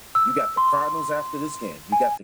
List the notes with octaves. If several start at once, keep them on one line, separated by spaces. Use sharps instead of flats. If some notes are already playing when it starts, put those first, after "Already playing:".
E6
C6
G#5